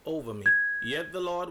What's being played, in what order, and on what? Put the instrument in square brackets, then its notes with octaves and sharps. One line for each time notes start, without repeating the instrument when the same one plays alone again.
[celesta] G#6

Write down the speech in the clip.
over me. Yet the Lord